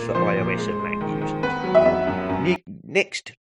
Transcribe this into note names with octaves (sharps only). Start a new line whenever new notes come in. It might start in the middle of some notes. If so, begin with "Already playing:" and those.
Already playing: A#2 A#3
F3 C5
A#2
G#3
G#3
D#3
D#3
B3 B4
F#3
E5
B3 E5
F#2
F#2